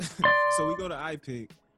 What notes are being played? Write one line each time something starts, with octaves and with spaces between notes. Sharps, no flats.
D5 C6